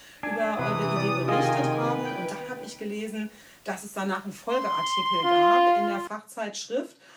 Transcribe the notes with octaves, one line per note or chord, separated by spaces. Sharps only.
D4 G#5
C3 E3 B4 D#6
D5
D#3 F4 G#4 D#5 G5 G#5
B4
G5
C6
F4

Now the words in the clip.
über eure Idee berichtet haben. Und dann habe ich gelesen, dass es danach einen Folgeartikel gab in der Fachzeitschrift.